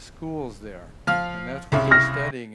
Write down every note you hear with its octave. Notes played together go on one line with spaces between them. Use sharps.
F3 F5 F6
C2 C#3 E4
F6 A#6